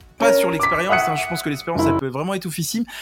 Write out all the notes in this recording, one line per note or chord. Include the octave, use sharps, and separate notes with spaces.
C#4 A#4 C#5
D6 B6
E5 F#5 D#6 F#6 C#7
F#1 E4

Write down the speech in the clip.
Pas sur l'expérience, hein, je pense que l'expérience elle peut vraiment être oufissime.